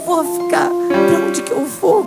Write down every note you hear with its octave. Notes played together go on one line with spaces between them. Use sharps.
F4
G3 C#4